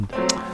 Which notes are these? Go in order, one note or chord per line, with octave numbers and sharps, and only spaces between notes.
F#3 A3 C4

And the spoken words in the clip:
있는데.